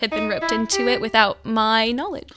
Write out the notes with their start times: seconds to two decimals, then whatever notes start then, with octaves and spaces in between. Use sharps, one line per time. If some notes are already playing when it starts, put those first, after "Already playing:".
0.12 D#4
0.42 E4
0.73 G4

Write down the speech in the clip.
had been roped into it without my knowledge.